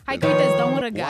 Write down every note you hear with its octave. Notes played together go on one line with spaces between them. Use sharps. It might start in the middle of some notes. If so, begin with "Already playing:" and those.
D#3 F3 B4 C#5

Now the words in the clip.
Hai că uite, îți dau un răgaz.